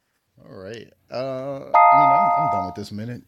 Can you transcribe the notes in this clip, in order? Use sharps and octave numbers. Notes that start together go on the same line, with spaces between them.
D#5 F5 A5 A#5 D#6 C7